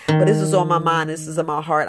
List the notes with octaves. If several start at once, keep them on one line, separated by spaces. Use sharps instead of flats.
D#3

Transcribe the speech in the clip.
but this is on my mind. This is in my heart.